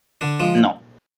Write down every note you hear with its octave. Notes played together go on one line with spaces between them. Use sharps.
D3 D4
F3 G#3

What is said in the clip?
no.